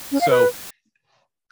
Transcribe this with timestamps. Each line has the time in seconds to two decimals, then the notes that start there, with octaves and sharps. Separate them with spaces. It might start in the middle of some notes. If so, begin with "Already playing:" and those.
0.12 C#4
0.21 F5
0.30 B4